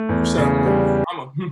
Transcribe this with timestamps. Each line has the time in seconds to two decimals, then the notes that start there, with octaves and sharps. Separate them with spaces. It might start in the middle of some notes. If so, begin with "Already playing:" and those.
Already playing: A3
0.09 E2
0.37 C#3
0.66 G3